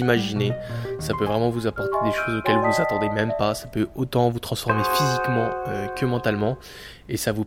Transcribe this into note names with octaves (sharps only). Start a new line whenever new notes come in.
F#5
G3
B2
D#5
A#2
G4
D#2
C6
G#5
G4 D5 F6
D#5 E5 G#5 C6 C#6
E6 F6 G6 D7 D#7
F#4 C#5 G5 G#5 C6 A6
D5 D#5 G5 A5 D#6 B6
D5 E5
F#4 G#4 C5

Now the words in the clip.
imaginez. Ça peut vraiment vous apporter des choses auxquelles vous attendez même pas. Ça peut autant vous transformer physiquement que mentalement. Et ça vous